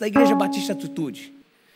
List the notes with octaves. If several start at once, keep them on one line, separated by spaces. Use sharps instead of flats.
C#4